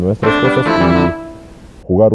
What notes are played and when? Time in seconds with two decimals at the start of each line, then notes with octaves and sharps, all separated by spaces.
0.23 A3 C4 D4
0.44 G3 B3
0.66 F3 A3 E4
0.81 E3 G3
0.95 D3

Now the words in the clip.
nuestras cosas y jugar